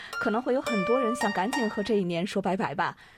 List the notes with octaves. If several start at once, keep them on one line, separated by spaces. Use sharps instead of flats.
F6
D5
A#5
A#5